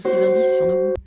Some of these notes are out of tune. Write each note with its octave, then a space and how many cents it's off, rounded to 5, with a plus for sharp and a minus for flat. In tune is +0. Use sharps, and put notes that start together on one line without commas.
F#4 +25 C5 +0